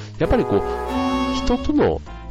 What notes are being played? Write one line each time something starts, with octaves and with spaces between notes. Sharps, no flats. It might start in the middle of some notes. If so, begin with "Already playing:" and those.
B2 G#4
B3 C4 F#4 C#5 A5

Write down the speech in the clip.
やっぱりこう、人との